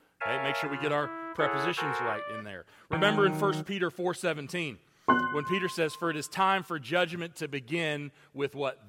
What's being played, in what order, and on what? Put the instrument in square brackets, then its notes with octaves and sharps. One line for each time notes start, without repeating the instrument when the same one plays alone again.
[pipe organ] A#4 C#5 E5 F5 G#5 A5
C#3 F4
E4
E4 G#4 A4 C#5 F#5
F#4 A4 A#4 C5 G#5
D5
[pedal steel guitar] D#3 F#3 D#4 A#4 G5
[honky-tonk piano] C6 F#6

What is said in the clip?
Okay, make sure we get our prepositions right in there. Remember in 1 Peter 4:17, when Peter says, For it is time for judgment to begin with what?